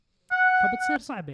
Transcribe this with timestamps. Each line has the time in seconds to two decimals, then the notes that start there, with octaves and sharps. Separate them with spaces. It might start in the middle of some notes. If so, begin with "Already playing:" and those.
0.31 F#5
0.81 F#5